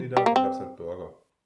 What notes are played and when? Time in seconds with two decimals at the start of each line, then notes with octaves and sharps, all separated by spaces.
0.17 G3
0.26 A#3
0.36 C4